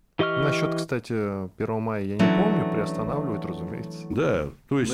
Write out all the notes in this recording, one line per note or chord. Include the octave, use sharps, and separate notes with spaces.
E3 G4 D#5 C#6 F6
E3 F#3 A3 C#4 D4 E4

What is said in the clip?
Насчет, кстати, 1 мая я не помню, приостанавливают, разумеется. Да, то есть...